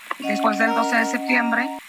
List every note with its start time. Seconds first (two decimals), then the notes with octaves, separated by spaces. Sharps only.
0.22 C#4 D#5 F#5
0.67 A#4
1.27 A#5